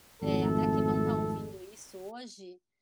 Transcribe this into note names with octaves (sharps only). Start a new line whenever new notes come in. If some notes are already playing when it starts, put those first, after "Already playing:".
G#1 F2 A3 A4